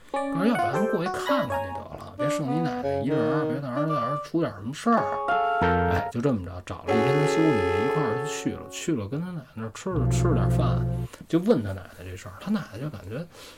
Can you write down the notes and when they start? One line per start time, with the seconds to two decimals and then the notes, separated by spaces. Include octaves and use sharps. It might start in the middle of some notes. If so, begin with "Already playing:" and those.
0.14 C#4 D5
0.55 F4 F#5
0.73 G4 A4 C5 G5
1.06 F#4
1.26 D4 G#5 B5 A#6
1.50 C#5 G#5 A#5
2.19 D4
2.46 B3
2.83 C#3
3.09 D#3
3.76 D4
3.89 D5
4.97 G#4 C#5
5.28 A4 F5
5.61 F2 A4 A#4 G6
6.88 C#4 F#4 G#4 A4
9.92 B1 F3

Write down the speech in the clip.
告诉要不然过去看看去得了，别剩你奶奶一人儿，别到时候到时候出点什么事儿。哎，就这么着，找了一天他休息，就一块儿就去了。去了跟他奶奶那儿吃了吃了点饭，就问他奶奶这事儿，他奶奶就感觉